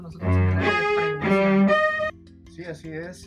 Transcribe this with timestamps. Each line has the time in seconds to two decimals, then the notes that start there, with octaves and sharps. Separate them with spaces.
0.23 F#2
0.62 G#4
1.23 G3
1.71 D#5